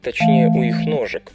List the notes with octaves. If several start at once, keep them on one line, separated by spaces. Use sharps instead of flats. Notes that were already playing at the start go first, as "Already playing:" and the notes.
E3 A3 F5